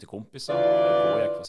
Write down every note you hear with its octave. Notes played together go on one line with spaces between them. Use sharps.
D2 E3 F4 D5